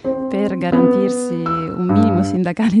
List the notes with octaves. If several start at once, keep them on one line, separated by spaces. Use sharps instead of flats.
C4
B3
E6
G2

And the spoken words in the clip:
per garantirsi un minimo sindacale